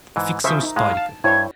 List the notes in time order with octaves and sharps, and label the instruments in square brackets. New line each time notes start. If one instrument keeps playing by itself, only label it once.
[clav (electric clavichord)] G#2 E3
[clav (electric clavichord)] C#3 F3 [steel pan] C5 E5 C#6
[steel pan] D#4
[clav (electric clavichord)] A2 G#3 [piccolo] F5
[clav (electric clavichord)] A5
[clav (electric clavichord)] G2 [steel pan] E4 C5 C#5 [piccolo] G#6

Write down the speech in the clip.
ficção histórica.